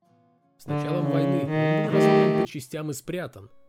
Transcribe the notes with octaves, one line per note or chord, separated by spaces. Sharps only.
D3
C#3
D#3
D#3 A3 G4